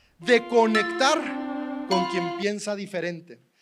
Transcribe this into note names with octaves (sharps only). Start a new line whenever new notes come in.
F4
E6 A6
C4 D4
F4 F5 B5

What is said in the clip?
de conectar con quien piensa diferente,